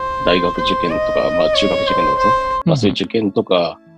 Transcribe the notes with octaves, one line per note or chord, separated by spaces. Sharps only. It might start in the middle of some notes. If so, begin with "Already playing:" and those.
Already playing: C5
C5
D#5
C#5
C5
C5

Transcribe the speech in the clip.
大学受験とか、まあ、中学受験とかですね。まあ、そういう受験とか、